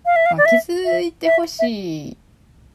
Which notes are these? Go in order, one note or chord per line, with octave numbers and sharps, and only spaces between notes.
F5
E5
F5
D5
E5
E5
E5
E5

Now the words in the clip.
まあ気づいてほしい